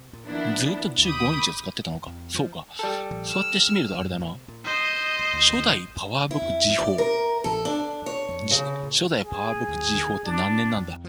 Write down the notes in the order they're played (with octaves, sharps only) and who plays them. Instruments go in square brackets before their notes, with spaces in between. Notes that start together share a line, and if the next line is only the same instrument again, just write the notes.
[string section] D#3 F3 A#3 B3 D4 E4
B5 D6 D#6 G6
[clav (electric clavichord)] G3 A4
[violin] E6 F6
[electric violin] C5 D#5
[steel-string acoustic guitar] E4
D5
A#4
A4
D4
C#5
C#3
[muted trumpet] G#4
D4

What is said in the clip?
ずっと15インチを使ってたのか。そうか。そうやってしてみるとあれだな。初代 PowerBook G4。初代パワーブック G4 って何年なんだ？